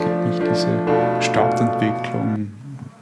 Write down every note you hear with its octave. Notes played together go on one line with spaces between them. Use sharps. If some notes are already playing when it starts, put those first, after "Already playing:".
Already playing: F3 A3 D4
F3 A3 D4
B2 A3 D4 F4
B2 A3 D4 F4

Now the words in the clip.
gibt nicht diese Stadtentwicklung,